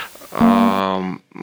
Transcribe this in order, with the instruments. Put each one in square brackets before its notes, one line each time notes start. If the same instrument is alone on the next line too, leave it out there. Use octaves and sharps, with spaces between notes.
[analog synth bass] A#3